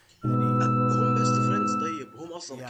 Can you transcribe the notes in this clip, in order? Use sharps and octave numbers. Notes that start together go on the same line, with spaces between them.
G#2 B2 B3 E6